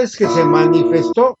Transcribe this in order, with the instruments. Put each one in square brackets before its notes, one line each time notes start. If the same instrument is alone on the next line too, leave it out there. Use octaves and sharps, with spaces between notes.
[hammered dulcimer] A#2 E4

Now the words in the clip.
es que se manifestó